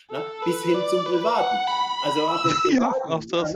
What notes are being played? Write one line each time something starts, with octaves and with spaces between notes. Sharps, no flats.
A4
B4
D5
B4
F#5
B5
E6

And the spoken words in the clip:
Ne? Bis hin zum Privaten. Also auch, ja, auch das.